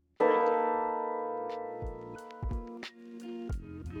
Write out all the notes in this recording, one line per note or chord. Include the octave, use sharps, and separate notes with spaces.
A#3 D#4 A4 B4